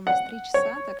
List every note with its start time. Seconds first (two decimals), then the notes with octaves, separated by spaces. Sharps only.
0.07 F#5
0.54 C#5